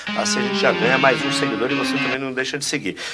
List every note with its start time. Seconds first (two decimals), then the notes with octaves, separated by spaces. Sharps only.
0.08 G#3
0.45 G3
0.71 F3
0.83 D#3
1.20 C#3
1.71 C#3
1.83 C3
1.96 C#3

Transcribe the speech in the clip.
Assim a gente já ganha mais um seguidor e você também não deixa de seguir.